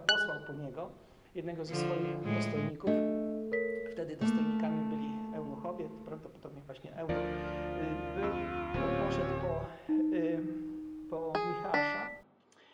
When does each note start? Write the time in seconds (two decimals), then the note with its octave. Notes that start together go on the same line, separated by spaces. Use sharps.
0.09 F#6
1.68 D3 F3
2.23 A2 G#3
2.87 A3 D4 D#5
3.52 A#4 C#5 B6
4.21 A3 A#3
7.09 D2 F3 F4 A#4 D5
8.22 F2 E6
8.74 D1 A#2 C4 C#4 G4 C#5
9.89 D#4
11.35 G#4
11.74 D4 B6